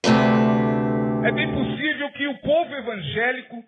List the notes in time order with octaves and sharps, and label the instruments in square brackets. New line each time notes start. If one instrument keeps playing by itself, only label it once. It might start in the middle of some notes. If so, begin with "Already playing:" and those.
[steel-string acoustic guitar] D2 C3 A3 D4 B4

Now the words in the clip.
É bem possível que o povo evangélico